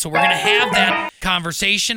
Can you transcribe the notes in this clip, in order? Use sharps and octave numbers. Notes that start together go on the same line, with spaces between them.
C#5 F5 G#5 A5
G4
G#4
A4 B4
G3 F5 F#5
D#4 E4 D#5 G#5 A#5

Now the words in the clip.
So we're going to have that conversation.